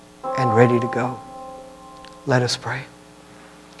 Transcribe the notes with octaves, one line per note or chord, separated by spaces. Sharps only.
C4 C5 C#5